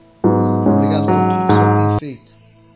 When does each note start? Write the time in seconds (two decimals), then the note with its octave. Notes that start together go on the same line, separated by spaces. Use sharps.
0.24 G#2 F#3 B3
0.66 G#2 G#3 C#4
1.08 F#3
1.49 G#2